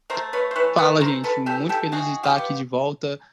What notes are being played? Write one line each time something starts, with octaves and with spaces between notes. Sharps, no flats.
A3 A#4 C5
B4 C#5
C5
E3 B4 C#5
B4 C#5
E3 A#4 C5
A4 B4
E3 G4 A4
G4 A4
D#3 F#4 G#4
F4 G4
B3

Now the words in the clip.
Fala, gente. Muito feliz de estar aqui de volta,